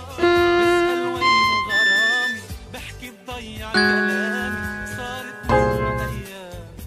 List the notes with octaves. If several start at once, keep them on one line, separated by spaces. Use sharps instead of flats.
F4
C6
A6
G#3 F#4 F#6 G#6
C2 A#2 G#4 C5 C6